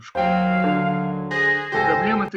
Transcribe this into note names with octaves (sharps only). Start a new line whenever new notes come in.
D#2 F#3 C5 F5 G5
D3
G#4 C5 F#6 A#6
G#1 C#2 G4 A4 C5 G#5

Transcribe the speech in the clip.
в школу. Проблема-то